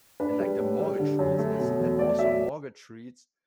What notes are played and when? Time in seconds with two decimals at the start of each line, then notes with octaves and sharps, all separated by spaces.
0.20 D4 B4
0.40 G3
0.59 A2
0.79 G3
0.99 D3
1.19 F#2
1.39 A3
1.59 B2
1.79 E2
1.99 A3 D5
2.19 F#3 E5